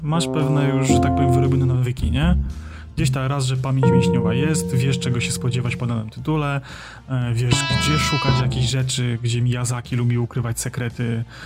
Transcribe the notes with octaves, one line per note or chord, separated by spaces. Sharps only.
C3
F2 F4
D#2 D3
C#2 G#3
D#2
C3 A3
F#2 F3 A#4
C#3 E4
D#2 F#3 G#3
C#2 A2 F3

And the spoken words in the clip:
Masz pewne już, że tak powiem, wyrobione nawyki, nie? Gdzieś ta raz, że pamięć mięśniowa jest, wiesz czego się spodziewać po danym tytule, e, wiesz gdzie szukać jakichś rzeczy, gdzie Miyazaki lubi ukrywać sekrety